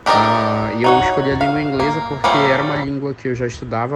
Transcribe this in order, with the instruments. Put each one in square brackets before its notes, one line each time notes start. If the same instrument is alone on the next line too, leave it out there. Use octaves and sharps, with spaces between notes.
[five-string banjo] D4 G4 A#4 D5 D#5
D#4 F#4 C#5
F5
A#3
F3 G3 A3 A#3 C#4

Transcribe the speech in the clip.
Uh, e eu escolhi a língua inglesa porque era uma língua que eu já estudava